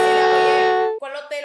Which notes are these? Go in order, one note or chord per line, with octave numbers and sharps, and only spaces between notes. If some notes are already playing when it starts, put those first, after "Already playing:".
Already playing: F#4 A4